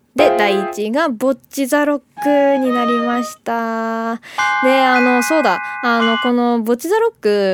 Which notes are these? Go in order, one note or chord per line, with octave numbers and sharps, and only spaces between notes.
F4 G#4 C5 E5 F5 G5
G#5
D#5
G#5 C6 D6 F#6 G6 C7
F#6 B6 D#7
C6 D6 F#6 C7 F#7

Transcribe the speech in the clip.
で第1位がボッチザロックになりました。であのそうだ。あのこのボッチザロッ